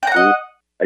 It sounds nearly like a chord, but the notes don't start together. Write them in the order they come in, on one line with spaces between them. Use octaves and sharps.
G5 A#5 F#5 D#5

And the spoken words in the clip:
Sul, a